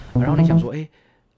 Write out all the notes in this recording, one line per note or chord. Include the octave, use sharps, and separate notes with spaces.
B2
D3
E3
E3